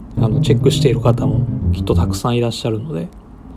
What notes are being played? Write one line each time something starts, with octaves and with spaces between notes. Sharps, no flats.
A#2 C#3
C3 D#3
A#2 C#3
C3 D#3
C3 D#3
A#2 C#3
A#2 C#3
C3 D#3
A#2 C#3
G#2 C3
F2 G#2
G2
F2
G2